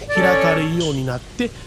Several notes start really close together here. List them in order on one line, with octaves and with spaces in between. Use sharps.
D5 A4 C#4 C#5